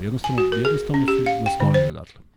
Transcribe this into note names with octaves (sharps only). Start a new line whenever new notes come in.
G#5
F#4
A#4
G#4
C#4
G4
F5
G5
D3
C5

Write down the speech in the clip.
Jednostavno, jednostavno su nas sklonili odatle.